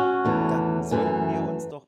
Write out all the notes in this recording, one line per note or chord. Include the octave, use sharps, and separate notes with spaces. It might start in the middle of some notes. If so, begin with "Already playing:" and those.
Already playing: C#4 F#4
E2 E3 A3
F#2 E3 A3